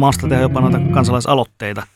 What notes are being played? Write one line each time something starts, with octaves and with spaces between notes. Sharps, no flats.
F2
D#3
C#3 E3
C#3
F#3
G2 F3
E3
G2 F3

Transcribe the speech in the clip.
mahdollista tehdä jopa noita kansalaisaloitteita